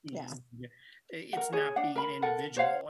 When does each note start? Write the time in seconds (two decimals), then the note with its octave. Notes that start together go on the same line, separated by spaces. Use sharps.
1.33 A#4 F#5
1.52 G#4 C#5
1.76 D4 F#5
1.95 A#4 B5
2.22 A4 A#4 F#5
2.56 C5 C#5 F5 F#5